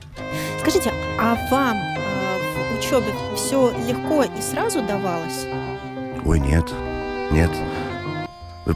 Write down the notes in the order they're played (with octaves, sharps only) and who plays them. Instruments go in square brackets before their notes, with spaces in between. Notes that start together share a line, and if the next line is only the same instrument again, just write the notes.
[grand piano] G#1 [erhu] C5
[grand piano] D#3
G#2
G#1
G#1
D#3
G#2
G#1
[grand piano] G1 [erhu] G5
[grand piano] C3
F2
D#3
[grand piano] G1 [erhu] C5
[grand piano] C3
F2
D#3
[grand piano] C2 [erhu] C5
[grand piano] G#3
B2
C2
[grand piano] C2 [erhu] B4
[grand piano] G#3
B2
C2
[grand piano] G1 [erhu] G4
[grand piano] C3
F2
F3
[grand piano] G1 [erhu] G4
[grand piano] C3
F2
F3
C2
G3
C3
C4
C2
G3
C3
C4
B2
D#4
B3
B4
[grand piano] B2 [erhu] G4
[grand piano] D#4
B3
B4
G1
D#3
F2
G1
[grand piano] G1 [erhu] F4
[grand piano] D#3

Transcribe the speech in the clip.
Скажите, а вам э, в учебе все легко и сразу давалось? Ой, нет, нет. Вы